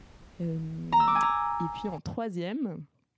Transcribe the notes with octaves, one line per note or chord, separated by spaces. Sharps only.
A#5
E6
D6
G#5
A#5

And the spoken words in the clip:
Euh, et puis en troisième,